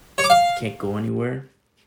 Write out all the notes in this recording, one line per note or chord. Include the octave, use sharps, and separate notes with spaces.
C#5
D6
F5